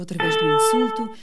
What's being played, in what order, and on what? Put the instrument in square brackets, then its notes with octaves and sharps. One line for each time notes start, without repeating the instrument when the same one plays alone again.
[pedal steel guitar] A4